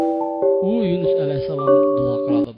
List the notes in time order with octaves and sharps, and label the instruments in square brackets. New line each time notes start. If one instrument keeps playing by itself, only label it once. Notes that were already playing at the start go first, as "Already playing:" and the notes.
Already playing: [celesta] E4 B4 D5 G5
A5
G4 C#5
G4 C#5
D6
D4 G4 C#5 C#6
D4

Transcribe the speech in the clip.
u yunus alayhissalom duo qiladi.